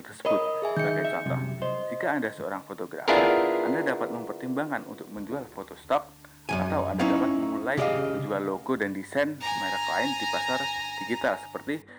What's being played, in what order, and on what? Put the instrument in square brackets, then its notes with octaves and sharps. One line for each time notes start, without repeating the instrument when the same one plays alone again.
[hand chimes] A#4 B5 D#6 [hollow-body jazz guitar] C#5 D#5
[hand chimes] G#4 E5 G#5
[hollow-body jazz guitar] D#3 [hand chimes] G6 C#7
[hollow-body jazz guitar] E5
C2 F#2 C3
[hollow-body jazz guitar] C5 [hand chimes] D#5
[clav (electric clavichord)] B3 D4 E4 F4 G#4 A#4
[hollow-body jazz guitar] F#2 D#3 G#5
C#4 D#4 E4 F5 A#5
C#3 G4 D5 D#5 F5
[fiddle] G#5 A#5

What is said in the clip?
tersebut. Sebagai contoh, jika Anda seorang fotografer, Anda dapat mempertimbangkan untuk menjual foto stok atau Anda dapat memulai menjual logo dan desain merek lain di pasar digital seperti